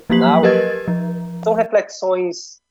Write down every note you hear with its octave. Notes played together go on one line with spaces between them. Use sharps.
F3 F#3 A#3 G4 B6 F#7
G4 A#4 B4 D#5 G#6 A6
F3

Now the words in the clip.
final. São reflexões